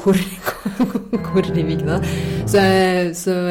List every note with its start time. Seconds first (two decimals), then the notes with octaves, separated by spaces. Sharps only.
1.15 D#2 E3 C6
1.48 D3 F3 G4
1.85 E2 C3 G3
2.36 A1 G#2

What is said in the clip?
hvor, hvor, hvor i Viken da. Så, eh, så